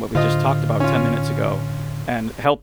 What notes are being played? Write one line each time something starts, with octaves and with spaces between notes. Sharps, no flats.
A2 D3 F4 C5 D#5
C#4 F4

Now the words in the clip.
what we just talked about 10 minutes ago and help